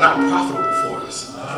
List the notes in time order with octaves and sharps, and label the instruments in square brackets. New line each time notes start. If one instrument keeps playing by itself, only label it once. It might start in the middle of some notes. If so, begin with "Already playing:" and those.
[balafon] C#4 [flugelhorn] A#4
[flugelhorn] E5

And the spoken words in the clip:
not profitable for us.